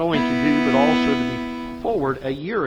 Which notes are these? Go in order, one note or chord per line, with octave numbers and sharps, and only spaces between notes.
B3 E4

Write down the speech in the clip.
only to do, but also to be forward a year